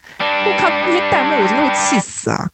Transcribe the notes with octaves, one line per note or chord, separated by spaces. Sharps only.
G3 D4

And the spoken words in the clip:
我靠那些弹幕，我真的会气死啊！